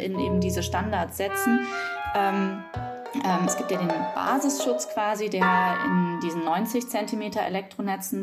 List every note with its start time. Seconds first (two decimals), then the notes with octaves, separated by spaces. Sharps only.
0.14 F2 B2 G#4 D#5 B5
1.29 G4
1.72 F5
1.96 G#5
2.16 E4
2.74 B3
3.06 A#4
3.30 F#4
3.47 D5
3.73 D#3
3.90 A5
4.27 G3
4.60 D#5
5.41 A#5 C#6 D6 F6 A6 B6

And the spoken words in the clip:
in eben diese Standards setzen. Ähm, ähm, es gibt ja den Basisschutz quasi, der in diesen 90 Zentimeter Elektronetzen